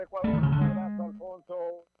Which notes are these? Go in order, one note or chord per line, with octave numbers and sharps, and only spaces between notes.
A3
D#3
C#3
D3
G#3